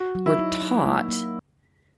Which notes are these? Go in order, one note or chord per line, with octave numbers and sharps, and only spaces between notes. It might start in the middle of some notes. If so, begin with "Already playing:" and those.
Already playing: F#4
F#3
E4
D#4
D#4
A#3
A#3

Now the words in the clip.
were taught